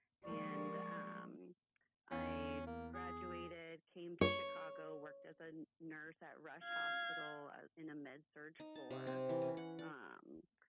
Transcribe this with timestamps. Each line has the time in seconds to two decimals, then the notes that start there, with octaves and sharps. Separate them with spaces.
0.24 F3 G3 G#3 A#3 D5 C#6
2.11 E2 C#4 F5 B5
2.67 A#3
2.95 G#4
4.21 C#5
6.64 F5 G#6
8.60 D#4
8.75 A5
8.90 C3
9.06 C4
9.29 E3
9.42 C#4
9.57 F#5
9.79 D5